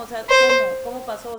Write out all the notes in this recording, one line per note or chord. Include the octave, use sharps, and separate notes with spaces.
C5